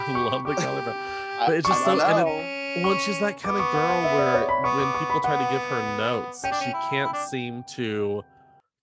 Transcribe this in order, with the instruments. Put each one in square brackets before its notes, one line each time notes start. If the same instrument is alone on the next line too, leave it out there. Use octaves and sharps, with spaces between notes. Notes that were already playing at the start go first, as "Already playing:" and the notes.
Already playing: [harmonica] G4 [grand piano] B5
[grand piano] C#6
[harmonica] G4 [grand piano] D6
[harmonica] D4 [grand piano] C#6
[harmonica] C#4
[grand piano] C#6
[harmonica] B3 [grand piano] D6
[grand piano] C#6
F#5
F#5
E5
D5
C#5
B5
[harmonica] B3 [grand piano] C#6
[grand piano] D6
C#6
B5
[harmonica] B3 [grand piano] F#5
[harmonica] C#4 [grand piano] G5
[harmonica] D4
C#4
E4
E4
D4